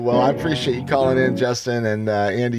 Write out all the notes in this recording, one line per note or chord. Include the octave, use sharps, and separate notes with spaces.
D2 A#3 C#4
F1 D#2 B2
F#1
A#1 F2 E3 F3
F#3 A3 C#4